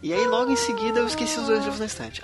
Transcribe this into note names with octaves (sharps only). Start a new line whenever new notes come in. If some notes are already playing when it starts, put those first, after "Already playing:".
B4
A#4
A4
D#4
C#4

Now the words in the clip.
E aí, logo em seguida, eu esqueci os dois livros na estante.